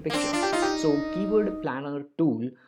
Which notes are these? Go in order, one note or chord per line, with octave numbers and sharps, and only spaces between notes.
A#3
C4 D4
D4 F4
G4
D#4 F4
G4